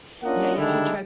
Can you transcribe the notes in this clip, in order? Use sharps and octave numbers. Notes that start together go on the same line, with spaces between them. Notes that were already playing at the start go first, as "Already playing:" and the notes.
A#3 C#4 D4 F4 D#5 F#5
D3 D#3 G3 G#3 D4 E4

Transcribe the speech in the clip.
E aí a gente vai